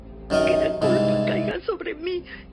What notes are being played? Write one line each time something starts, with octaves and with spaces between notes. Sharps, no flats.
F#2 D#3 A#4 D#5
C2 G#2 C3 E3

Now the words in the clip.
que la culpa caiga sobre mí